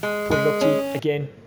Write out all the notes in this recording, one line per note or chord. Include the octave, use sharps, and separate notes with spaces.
G#3
G#3
C#4